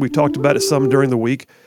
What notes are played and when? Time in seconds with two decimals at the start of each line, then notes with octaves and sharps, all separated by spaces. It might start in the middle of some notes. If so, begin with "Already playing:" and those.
0.08 D4
0.28 E4
0.38 A4
0.47 G4
0.74 G4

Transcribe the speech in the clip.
We talked about it some during the week.